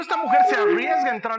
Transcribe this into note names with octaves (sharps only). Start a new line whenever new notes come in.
A5
F#5
G#4
F4
F#5